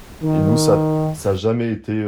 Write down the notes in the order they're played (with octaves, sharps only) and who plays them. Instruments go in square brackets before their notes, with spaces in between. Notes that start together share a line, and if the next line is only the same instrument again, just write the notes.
[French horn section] D#3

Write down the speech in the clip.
Et, nous, ça ça jamais été